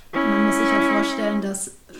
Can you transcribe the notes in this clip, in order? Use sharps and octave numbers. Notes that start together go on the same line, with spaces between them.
C#4 E4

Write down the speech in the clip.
man muss sich ja vorstellen, dass